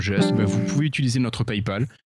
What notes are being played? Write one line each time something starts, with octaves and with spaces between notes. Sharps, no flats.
F3 G3 D4